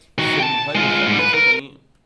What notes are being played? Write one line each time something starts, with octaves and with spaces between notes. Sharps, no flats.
D#3 F#4
G5 A5
G#3 F4
G#2 G3
B4
A#4